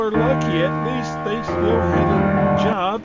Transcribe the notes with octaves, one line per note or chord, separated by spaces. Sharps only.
D#2 D#3
F2 F3
F2 F3
D#2 D#3
G#3
G2 G3
D3 D4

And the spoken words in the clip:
are lucky. At least they still had a job,